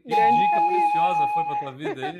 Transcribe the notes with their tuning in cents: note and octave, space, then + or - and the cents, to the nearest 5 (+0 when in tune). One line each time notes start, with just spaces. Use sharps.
G#5 +0